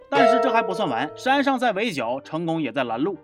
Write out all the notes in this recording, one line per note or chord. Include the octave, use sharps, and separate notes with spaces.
A4 A#4 E5 F5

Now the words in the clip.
但是这还不算完，山上在围剿，成功也在拦路。